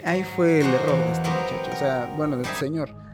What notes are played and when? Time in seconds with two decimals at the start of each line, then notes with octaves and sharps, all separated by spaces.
0.07 F#3
0.60 F3 G#3 A#3 F#4 C5
0.88 E2
1.24 F#3 B3 C4 G4 A#4
1.72 A#4
2.44 G3 D#4 G#4 E5 G#5